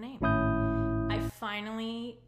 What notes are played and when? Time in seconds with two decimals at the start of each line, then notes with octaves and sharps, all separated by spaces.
0.21 G#1 A2 C#4 E4 D#6 G6